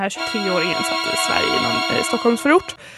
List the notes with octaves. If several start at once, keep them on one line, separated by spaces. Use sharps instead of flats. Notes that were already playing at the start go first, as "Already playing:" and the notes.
E4 F#5 C#6 F6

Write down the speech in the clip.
här 23-åringen satt i Sverige i någon eh, Stockholmsförort.